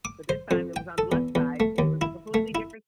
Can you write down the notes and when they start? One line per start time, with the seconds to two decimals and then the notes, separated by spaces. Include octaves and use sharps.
0.05 D6
0.29 C5
0.51 F2
0.76 G5
0.98 A4
1.12 E2
1.35 E2
1.60 A3
1.78 D#2
2.01 E4
2.34 A3
2.55 E4